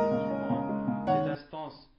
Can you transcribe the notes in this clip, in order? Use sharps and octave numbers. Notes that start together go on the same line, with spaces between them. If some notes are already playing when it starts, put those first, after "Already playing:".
Already playing: D#2 G#3 A#4 D#5
C#3
C#4
C#3
G#3
C#3
D#3 C#5 F#5